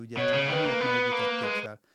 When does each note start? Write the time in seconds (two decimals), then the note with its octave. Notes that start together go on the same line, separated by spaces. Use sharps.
0.17 B2 C#5
0.33 C#3
0.48 D#3 B4 C#5
0.65 A#3
0.80 B3
1.12 A#3
1.43 G#3